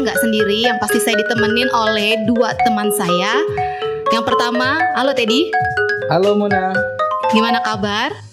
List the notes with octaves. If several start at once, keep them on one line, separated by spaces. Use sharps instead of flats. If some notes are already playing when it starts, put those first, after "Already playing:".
Already playing: A4
C#5 F#6
A4 G#6
F#5 A6
G#4 G#6
D#5 F#6
F#6
G#4 G#6
F#6
C5 G#6
E5 G#6
E5
C5
F#5
G#4
C5 D#6
G#4
F#5
A4
C#5 C#6
A4 C6
D#5
F#5 A6
C5
A4
F#5 G#6
G#6
G#4 F#6
G#6
C5
G#4
F#5 G#6
C5 F#6
D#5 D#6
C6
C5 A5
C6
F#5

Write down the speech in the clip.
nggak sendiri, yang pasti saya ditemenin oleh dua teman saya. Yang pertama, halo Teddy. Halo Mona. Gimana kabar?